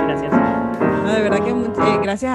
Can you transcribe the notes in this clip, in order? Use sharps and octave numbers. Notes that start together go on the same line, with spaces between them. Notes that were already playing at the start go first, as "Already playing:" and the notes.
Already playing: D#3 G#3 C#4 E4
A#2 F3 A3 C#4
C3 D#3 G3 A#3
G2 E3 G#3
C3 E3 G#3